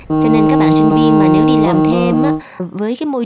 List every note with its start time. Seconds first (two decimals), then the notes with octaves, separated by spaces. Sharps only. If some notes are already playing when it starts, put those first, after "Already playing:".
0.10 D#3
0.90 D#3
1.66 F3
1.72 D#3
1.92 F3
2.12 D#3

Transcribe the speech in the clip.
Cho nên các bạn sinh viên mà nếu đi làm thêm á với cái môi